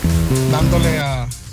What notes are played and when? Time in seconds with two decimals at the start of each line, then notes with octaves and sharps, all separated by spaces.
0.04 E2
0.30 C3
0.61 C2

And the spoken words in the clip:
dándole a,